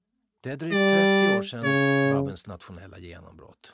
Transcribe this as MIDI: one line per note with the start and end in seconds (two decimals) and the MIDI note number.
0.72 1.41 55
0.72 1.36 74
1.63 2.29 49
1.63 2.13 73